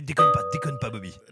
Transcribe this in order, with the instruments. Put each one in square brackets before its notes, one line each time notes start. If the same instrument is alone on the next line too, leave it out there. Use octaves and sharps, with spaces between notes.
[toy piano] B4 D5 D#6